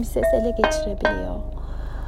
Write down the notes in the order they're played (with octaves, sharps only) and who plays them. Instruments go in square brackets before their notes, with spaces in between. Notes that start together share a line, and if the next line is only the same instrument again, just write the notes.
[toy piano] E5
[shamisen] D#4
D#4